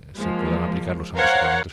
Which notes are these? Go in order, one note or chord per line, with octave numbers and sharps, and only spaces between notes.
F3 G#3 A#3
A#4 C5 C#5 F5 F#5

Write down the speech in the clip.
se puedan aplicar los santos sacramentos